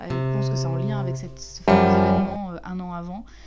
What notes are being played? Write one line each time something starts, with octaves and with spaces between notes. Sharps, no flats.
C3
F#2 C#3 F3 G3